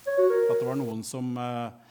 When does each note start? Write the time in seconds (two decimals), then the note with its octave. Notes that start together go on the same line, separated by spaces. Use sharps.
0.07 C#5
0.18 F#4
0.30 A#4